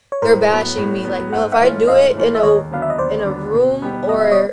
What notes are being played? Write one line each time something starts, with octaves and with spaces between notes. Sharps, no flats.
C#5
A2 A#4 C5
F#3 B3
A2
F#3 B3
G#2 F#5
E5 F#5
E3 A3 C#4 F4
G#2 D#5 F5
E3 A3 C#4 F4
E5
D#2 C#5 D#5
D3 F#3 B3 D4 F5
E5
D#5
D#2 C5 D5
D3 F#3 B3 D4
B2
G3 B3 D#4 G4
B2 D#5
E5
C#5 D#5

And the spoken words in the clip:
they're bashing me. Like no if i do it in a in a room or